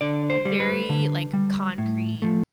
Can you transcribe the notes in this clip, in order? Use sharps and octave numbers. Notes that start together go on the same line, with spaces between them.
D3 D5
C5
G3
B4
D3
G3
A2
F3 A3